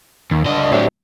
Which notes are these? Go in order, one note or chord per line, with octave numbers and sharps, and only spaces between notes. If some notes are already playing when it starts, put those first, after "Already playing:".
D#2
C#2 D3 D#5
A2 C3 F#3 D4